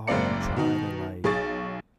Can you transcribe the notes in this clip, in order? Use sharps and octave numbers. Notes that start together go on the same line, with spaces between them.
F#1 G#3 A#3 C4 D5 C#7
B2 D#3 D#4
B1 G#4 C#6 A6